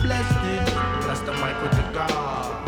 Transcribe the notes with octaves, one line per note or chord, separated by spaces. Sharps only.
B3 G4 C5
G#3 A#3 C4 D6 E6
A#3 C5 D5 F5 F6
F#2 G3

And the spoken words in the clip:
blessed it. Bless the mic with the God.